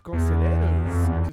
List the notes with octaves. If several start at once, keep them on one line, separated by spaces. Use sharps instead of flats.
E2
F2
E2